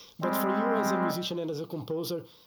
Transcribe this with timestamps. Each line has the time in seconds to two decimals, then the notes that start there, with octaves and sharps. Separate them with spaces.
0.22 G3 G#3 C4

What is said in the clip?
But for you as a musician and as a composer,